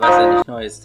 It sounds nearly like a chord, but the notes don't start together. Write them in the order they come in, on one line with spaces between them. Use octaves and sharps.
D#4 F3 D4